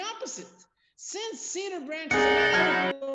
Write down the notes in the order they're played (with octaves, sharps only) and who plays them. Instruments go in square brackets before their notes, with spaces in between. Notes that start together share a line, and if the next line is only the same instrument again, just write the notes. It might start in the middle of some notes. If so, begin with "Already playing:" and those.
[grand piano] C2 G#4 [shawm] D#4 [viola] D5 [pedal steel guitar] F#5
[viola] F#3 E4 [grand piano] A5 F6 G#6